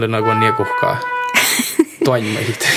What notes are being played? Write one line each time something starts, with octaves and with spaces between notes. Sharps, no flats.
A4
B4
B4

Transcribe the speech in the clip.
nagu nii kuhkaa toimit